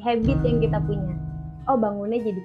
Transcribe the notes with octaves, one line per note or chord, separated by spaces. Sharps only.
F#1 C2 D#3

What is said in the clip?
habit yang kita punya. Oh bangunnya jadi